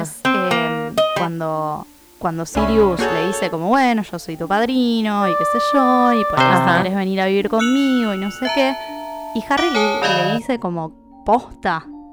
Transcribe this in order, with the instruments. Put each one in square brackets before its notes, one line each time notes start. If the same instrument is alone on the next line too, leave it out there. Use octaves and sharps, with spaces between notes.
[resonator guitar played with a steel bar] C4
A#3
D#5
G3
[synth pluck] C2 E5 C#6 [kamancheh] C#4 [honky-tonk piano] D4 G#5 B5
[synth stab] A#3 F#4 G#4 [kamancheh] A4 C#5 [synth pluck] G6
[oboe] D5
[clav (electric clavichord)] C3 C5
[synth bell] E6 F#6 C#7 F7 F#7
E5 A5 A#5
F#5 D6 F#6 D7
C#5 G#5 A5 D#6
D#3 D5 D#5 F5 B5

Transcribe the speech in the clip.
es em, cuando, cuando Sirius le dice como, bueno, yo soy tu padrino y qué sé yo, y por ahí Ajá. si querés venir a vivir conmigo y no sé qué. Y Harry le, le dice como, posta.